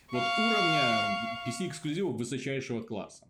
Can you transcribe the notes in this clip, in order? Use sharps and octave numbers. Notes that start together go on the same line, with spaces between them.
F5 C#6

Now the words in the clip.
Вот уровня PC эксклюзивов высочайшего класса.